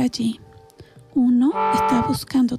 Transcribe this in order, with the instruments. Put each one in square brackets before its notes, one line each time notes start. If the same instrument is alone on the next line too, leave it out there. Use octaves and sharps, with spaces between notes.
[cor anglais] G3 [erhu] A4